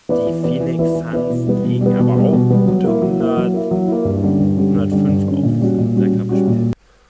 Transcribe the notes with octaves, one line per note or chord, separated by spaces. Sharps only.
B3 E4 B4 D5
E3
B3 E4 B4 D5
E3
B3 E4 B4 D5
E3
B3 E4 B4 D5
B2
G3 B3
B2
G3 B3
B2
G3 B3
B2
G3 B3
F#3
A#3 E4
F#3
A#3 E4
F#3
A#3 E4
F#3
A#3 E4
G2
D3 G3 C#4
G2
D3 G3 C#4
G2
D3 G3 C#4
G2
D3 G3 C#4
A#2
G3 C#4 F#4
A#2
G3 C#4 F#4
A#2
G3 C#4 F#4
A#2